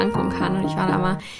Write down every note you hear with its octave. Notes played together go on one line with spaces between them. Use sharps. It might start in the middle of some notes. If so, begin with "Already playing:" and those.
Already playing: A#4
F2
D#3
D#3
D#3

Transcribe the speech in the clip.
angucken kann. Und ich war da mal